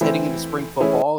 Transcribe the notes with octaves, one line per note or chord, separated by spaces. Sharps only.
E3 A3 C4 E4
E3 A3 C#4 E4 G#4